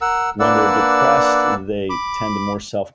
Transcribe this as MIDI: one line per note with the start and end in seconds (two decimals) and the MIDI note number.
0.01 0.30 70
0.01 0.30 78
0.01 0.30 88
0.40 1.54 58
0.40 1.54 62
0.40 1.54 71
0.40 1.54 74
0.40 1.54 78
0.40 1.54 88
1.90 2.53 83
1.90 2.53 86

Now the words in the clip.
When they're depressed, they tend to more self